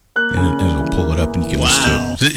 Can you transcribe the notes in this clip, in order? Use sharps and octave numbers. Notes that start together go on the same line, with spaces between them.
A#3 F#6
C#3
G3
E3
A#3
E2
E3
C#3
B2 G6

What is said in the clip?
and it, it'll pull it up, and you can Wow. listen to it.